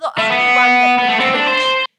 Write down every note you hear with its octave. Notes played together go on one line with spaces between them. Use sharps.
A3
B3
B3
A3
C4
D4
C5